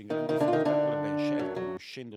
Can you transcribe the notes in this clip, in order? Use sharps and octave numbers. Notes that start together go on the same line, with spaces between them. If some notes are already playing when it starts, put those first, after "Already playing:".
D#3 D#4
D#3 D#4
D3 D4
F4
D#3 D#4
D3 D4
F#2 F#3
F#3